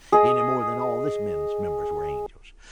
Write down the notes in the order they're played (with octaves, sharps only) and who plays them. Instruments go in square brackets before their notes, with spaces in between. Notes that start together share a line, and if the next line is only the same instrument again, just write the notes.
[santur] G#4 D#5